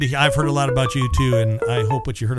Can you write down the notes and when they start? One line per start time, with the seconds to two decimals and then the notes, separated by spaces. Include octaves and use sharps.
0.01 A#6
0.25 C#5
0.43 E4
0.68 B4
0.86 D6
1.02 C#6
1.18 C6
1.33 C#5
1.62 A#4
1.77 A4
1.91 A5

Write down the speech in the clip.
To, hear- I've heard a lot about you too, and I hope what you heard